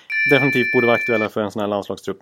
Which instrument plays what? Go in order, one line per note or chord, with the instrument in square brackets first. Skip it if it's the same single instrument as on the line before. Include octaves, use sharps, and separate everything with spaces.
[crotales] A6 D7